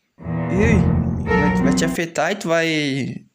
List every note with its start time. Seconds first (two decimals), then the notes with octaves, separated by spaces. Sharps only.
0.22 E2 A#2
0.56 F1 D#2
1.26 A#1 D#2 F#3 A4 A#4
1.60 E3 C4